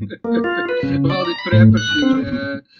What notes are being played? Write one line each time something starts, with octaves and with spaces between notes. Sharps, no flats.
A#3
F4
B4
C#3
D5
A#5
B5
A2
F#6
C4